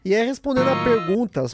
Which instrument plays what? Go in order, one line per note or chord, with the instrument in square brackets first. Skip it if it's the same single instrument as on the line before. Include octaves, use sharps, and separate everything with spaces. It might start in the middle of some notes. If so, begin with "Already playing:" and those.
[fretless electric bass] A2 D#3 F#3 [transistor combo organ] A#3 C#6 [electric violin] F4 D#5 [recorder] E6